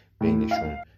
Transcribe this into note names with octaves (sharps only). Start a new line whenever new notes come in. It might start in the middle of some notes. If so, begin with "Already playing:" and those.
A2
F5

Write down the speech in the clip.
بینشون